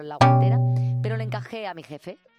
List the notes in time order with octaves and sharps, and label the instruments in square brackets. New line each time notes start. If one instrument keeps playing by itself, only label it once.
[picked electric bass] B2 [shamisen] G3 C#4 G4